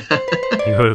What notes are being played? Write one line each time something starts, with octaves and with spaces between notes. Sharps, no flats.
C5
B4
C5
D5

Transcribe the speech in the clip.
he